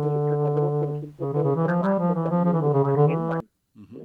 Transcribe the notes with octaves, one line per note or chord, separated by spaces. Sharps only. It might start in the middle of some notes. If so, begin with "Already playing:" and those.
Already playing: D3
C#3
D3
C#3
E3
F3
G3
F3
E3
F3
F3
E3
D3
C#3
C#3
D3
E3